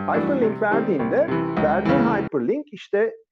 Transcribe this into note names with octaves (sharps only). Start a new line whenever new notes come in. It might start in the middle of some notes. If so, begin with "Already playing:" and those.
Already playing: G2
E3 A3 D4 F#4
C3
D#3 G3 C4
C2
C3 E3
C#2
C#3 E3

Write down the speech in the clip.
Hyperlink verdiğinde verdiğin hyperlink işte